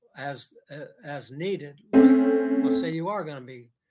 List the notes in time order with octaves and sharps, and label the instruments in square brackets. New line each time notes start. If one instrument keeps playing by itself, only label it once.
[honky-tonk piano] A3 C4 C#4